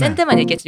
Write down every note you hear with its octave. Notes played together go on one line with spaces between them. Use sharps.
C3 F3 A#3 F4